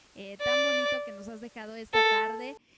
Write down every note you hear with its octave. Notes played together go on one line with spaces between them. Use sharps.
D5
A4